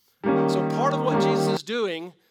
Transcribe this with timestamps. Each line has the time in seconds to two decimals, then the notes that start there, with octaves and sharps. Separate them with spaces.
0.23 D#3 G3 A#3 C#4
1.11 G3 A#3 C#4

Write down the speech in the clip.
And so, part of what Jesus is doing,